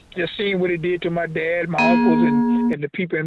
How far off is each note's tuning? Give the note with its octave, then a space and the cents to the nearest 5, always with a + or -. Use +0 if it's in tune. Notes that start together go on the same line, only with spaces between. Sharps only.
A#3 +35 G#4 +0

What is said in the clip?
just seeing what it did to my dad, my uncles, and and the people in